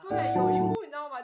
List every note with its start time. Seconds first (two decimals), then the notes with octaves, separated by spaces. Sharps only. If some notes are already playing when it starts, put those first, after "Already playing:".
0.10 A2 D5 F#5
0.35 F#3 F#5 A5
0.54 A5
0.60 A2